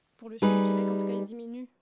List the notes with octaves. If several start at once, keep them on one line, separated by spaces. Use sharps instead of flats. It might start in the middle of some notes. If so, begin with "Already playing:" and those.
G3 D#4 G#4 B4